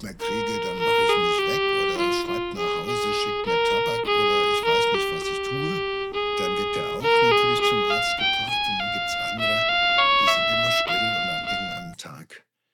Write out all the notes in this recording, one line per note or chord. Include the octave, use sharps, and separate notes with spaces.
A#4
A#4
G#4
G4
F4
F4
G#4
G#4
A#4
G#4
A#4
G4
G4
G#4
A#4
G#4
G#4
F5
G5
G#5
F5
E5
F5
C#5
E5
F5
F5